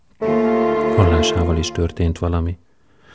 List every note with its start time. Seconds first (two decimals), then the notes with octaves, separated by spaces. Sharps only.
0.22 D#2 A3 F4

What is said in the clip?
Hallásával is történt valami.